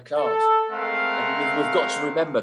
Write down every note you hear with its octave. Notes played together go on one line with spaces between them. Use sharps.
A4
G#3 A3 C4 A#4 F5 F#5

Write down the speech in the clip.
card, and we've we've got to remember